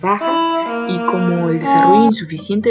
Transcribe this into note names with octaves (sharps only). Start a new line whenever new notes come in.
E4
A#3
C#4